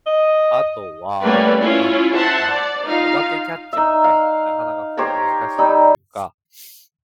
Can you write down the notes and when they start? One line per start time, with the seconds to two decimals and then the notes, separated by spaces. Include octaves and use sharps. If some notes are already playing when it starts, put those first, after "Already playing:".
0.06 D#5
1.22 G3 A3 A#3 C#4 B4 D5
1.61 C#4 E4 F4
2.16 C5 E5 F#5 A5
2.49 D5
2.85 D#4 F4 F5
3.73 D#4 E5
4.04 F5
4.97 G4 C5 C#5 A#5
5.58 G3 D#4 E6